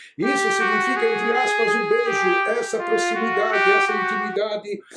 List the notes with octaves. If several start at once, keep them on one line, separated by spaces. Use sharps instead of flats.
G4
F#4
G#4
G#4
G#4
G4
F4
F#4
G4
F#4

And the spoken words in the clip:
Isso significa, entre aspas, o beijo, essa proximidade, essa intimidade,